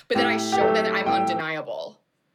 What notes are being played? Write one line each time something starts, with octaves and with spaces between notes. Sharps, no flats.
A2 G4
G4
F#3 A3 A4
A2 G5